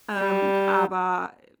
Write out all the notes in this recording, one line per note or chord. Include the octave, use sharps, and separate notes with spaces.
G3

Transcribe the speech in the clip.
Ähm, aber